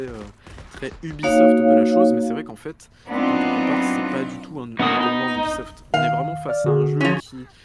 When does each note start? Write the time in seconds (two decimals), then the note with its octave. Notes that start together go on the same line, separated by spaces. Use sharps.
1.23 A#3 D#4 F#4 C#5 F5
3.07 F#3 B3 C4 D4 D#4 F4
4.79 B3 D#4 F#4 A#4 D#6
5.00 D#4
5.94 D#3 F5
6.49 D5 F6
6.64 D3 F#4 G#4
7.01 F3 C#4